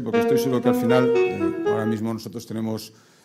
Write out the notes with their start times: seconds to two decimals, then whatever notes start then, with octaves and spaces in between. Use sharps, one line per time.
0.14 A#3
0.64 B3
0.90 A#4
1.15 F#4
1.40 E4
1.66 G#4